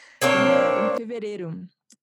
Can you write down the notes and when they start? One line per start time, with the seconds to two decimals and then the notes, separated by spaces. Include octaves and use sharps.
0.22 A#3 C4 D4 C#5